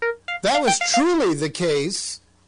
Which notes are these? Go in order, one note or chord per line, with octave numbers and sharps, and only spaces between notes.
A#4
F5
F5
G5
F5
F5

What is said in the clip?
That was truly the case